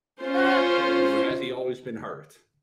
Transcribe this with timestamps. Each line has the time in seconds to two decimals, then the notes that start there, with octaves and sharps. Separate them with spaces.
0.22 C#4 F4 C5